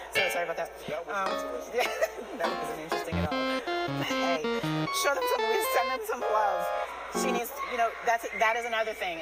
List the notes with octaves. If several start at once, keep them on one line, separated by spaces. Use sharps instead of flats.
A4 C#5 D5 F5 G5
C#4 A4 D#5
A4
A#3 C4 C#4 F4
F4 G#4
F2
C4
F4
C#3
C4
A#3
D#3
C#6
B4
A4
C5
C5 D5 D#5 F5 G#5
F#3 A#3 F4 G#4 G5 C#6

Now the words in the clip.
So sorry about that. That wasn't um, interesting. Yeah, that wasn't interesting at all. But hey, show them some. We send them some love. She needs, you know, that's that is another thing.